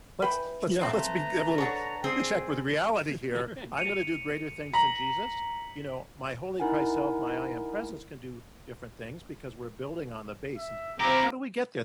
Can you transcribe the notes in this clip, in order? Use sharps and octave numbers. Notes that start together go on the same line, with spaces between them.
E3 B4 G5
A3 C4 F4 B4 A5 A#5
D3 A4 C#5 C#6
C4 G#4
C#7 D#7 F7
A#5 B6 F#7
D#4 E4 A#4 F#5 G#5
E5
C4 E4 F4 G4 A#5 D6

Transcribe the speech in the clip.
let's let's yeah. let's be, have a little check with the reality here. I'm going to do greater things than Jesus. You know, my holy Christ self, my I am presence can do different things because we're building on the base. But how do we get there?